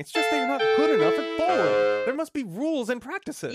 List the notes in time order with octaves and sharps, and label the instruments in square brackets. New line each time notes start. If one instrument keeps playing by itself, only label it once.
[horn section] A4 A5 [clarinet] F5
[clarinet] A4 [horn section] G5
[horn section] E4
[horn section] G#2 [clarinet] C5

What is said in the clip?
It's just that you're not good enough at bowling. There must be rules and practices.